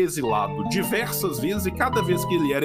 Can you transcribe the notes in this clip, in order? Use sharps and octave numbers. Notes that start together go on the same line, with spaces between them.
A#5
D3 A5
D3
A#3
G3 A#5
D3
D3
G#3
E2
E3
C3 B5
G#3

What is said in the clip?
exilado diversas vezes, e cada vez que ele era